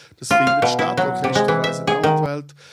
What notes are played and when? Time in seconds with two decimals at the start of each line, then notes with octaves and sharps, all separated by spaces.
0.31 F4
0.47 F5
0.62 B2
0.79 E4
0.97 F#3
1.24 C3
1.35 G#3
1.48 E3
1.64 E5
1.87 G#4
2.03 D#3